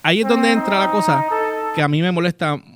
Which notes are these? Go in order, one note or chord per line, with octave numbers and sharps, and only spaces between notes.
C4
D#4
A4